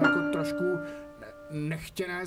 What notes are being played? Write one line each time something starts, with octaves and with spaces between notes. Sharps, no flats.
D4 D5 F6